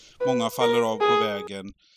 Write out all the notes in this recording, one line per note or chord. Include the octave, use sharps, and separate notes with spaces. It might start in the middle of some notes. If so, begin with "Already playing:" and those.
B4
A#4
G#4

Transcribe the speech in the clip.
många faller av på vägen.